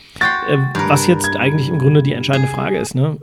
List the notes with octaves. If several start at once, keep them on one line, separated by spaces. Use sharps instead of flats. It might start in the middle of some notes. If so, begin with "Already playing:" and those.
F#4 G5 C6 A6
G2 A#4
G#6
G#4